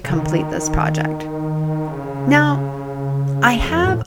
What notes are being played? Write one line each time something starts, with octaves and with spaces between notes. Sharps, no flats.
C#3
D#3
C#3
F2
A2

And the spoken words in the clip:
complete this project. Now, I have